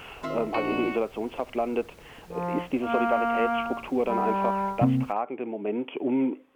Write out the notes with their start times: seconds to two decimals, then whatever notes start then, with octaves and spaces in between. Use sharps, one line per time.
0.23 D#3 C4 F4 E5
0.54 A#1 D4 D#4 F#4 C5
2.28 F3
2.78 A#3
4.07 G3
4.81 C3 A#3 C4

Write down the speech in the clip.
ähm, halt eben in Isolationshaft landet, äh, ist diese Solidaritätsstruktur dann einfach das tragende Moment, um